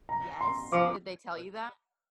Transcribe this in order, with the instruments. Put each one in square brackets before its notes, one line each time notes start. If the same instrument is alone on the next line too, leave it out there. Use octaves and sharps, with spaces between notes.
[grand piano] A#5
C6
[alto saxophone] F3 [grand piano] D6